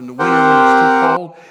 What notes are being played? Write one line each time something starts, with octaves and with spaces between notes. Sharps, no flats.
C4 G4 A#4 C5 F#5 G5